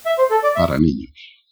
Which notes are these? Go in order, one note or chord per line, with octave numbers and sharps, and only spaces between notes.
E5
C5
A4
D5
E5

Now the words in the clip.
para niños.